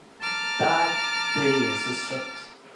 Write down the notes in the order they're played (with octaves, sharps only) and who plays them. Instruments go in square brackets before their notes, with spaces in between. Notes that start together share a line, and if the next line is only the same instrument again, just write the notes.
[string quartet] A5 A#5 D6 F6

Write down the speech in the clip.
Der ble Jesus født.